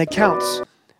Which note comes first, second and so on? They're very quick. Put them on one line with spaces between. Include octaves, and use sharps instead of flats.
D#5 D4 F#4 D5 B4